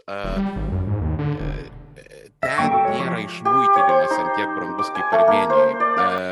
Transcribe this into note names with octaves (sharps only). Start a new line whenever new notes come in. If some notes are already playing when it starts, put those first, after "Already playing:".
D#1
G3
G#1
F#2
G#2
D#2
D3
E1
D#5 E5
D3 F#3 A#3 G5 C#6
F#4 A4 G5
G#3 C#5
F3 E4 G4 C#6
G4
C#5
C5
D#4
D6
G#5
A3
A#3
C5
D5
F5